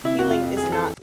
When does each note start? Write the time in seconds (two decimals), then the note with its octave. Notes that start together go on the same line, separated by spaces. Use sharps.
0.04 C3 E4
0.19 F#4
0.25 F2
0.31 F4
0.43 F2
0.57 G#4
0.63 E3
0.72 A4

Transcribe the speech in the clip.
healing is not